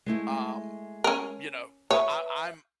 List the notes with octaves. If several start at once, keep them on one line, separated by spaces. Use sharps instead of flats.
G#3 A3 E4
C#4 A#4
B4 C#5 E5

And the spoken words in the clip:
um, you know, I, I, I'm